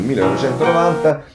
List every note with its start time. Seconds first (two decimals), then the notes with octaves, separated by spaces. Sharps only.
0.21 B2 E3 F#3 C#4
0.61 A#3 A#4 F#5 G5